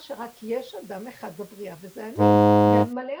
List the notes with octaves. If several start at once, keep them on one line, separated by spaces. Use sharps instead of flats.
G#2